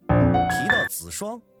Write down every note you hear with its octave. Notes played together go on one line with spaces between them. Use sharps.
A#1
F2
F#5
G#6
A6